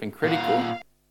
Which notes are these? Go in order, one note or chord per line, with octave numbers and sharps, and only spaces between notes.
A#2 F5 F#5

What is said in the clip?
and critical,